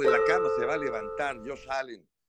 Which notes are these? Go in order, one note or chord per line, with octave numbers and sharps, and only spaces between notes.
A4 C5 E6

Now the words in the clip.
de la cama se va a levantar Josh Allen